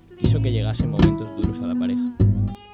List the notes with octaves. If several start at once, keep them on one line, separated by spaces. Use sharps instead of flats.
A1
D#3
D#4 E4
B3
G1 G#2